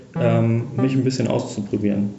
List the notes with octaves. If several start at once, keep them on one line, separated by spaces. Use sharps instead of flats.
E3
G3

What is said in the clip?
ähm, mich ein bisschen auszuprobieren.